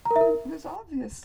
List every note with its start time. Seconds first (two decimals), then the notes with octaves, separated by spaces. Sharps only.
0.05 A#5
0.11 A#4
0.16 E5
0.21 A#4